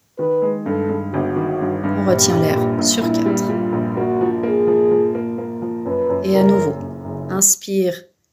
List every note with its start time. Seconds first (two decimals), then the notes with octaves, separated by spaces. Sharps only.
0.19 D#3 B4
0.42 G#3
0.66 G2 A4
0.89 G2
1.13 G1 F#4
1.36 D#3
1.61 G2
1.84 G2
2.07 A#1 G4
2.32 A#1
2.55 A#2
2.78 A#1
3.02 A#2 E4
3.26 G3
3.49 G3 F4
3.72 A#1
3.97 A#3 F#4
4.21 F3
4.43 A#3 G#4
4.67 F3
4.91 F3
5.15 A#3
5.38 A#3
5.62 F3
5.86 F#2 B4
6.10 F#2
6.33 F#1 A#4
6.57 F#1
6.80 F#2
7.04 F#1